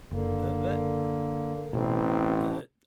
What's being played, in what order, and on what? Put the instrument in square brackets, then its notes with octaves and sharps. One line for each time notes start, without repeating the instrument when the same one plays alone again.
[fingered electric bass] F#1 [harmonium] D3 A#3
[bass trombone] A1 [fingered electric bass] B2 [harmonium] C4